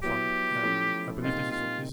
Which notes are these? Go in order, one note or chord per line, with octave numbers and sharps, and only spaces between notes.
F#3 B3 E4 G4
F3 A3 C#4 E4
A#2 G3 C4 D#4 F4
F4